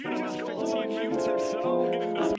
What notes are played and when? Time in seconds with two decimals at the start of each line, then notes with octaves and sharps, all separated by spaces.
0.04 F#3 B3 D#4 G4
0.57 A3 C4 E4
1.11 D4 F4 G#4 C5
1.64 F3 G#3 B3
2.17 G#3 C#4 E4 G4